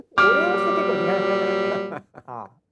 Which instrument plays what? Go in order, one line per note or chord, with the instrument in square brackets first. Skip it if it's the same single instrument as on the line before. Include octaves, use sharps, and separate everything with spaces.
[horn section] A#2 F#3 G3 [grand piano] D6 F6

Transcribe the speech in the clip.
お礼をして結構時間がかかったからねああ